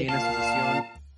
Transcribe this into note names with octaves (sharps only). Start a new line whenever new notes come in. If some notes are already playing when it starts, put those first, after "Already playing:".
A#2 F5 A5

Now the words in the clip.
en asociación